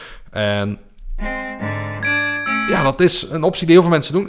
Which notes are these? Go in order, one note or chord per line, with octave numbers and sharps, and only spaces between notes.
G#3 C4
G#2 D3
D4 G#6 D7
A3 C#4 E6 D7